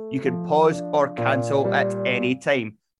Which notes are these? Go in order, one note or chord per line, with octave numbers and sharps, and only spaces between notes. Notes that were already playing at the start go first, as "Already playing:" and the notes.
Already playing: A3
F3
D4
A#2
G3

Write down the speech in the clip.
You can pause or cancel at any time.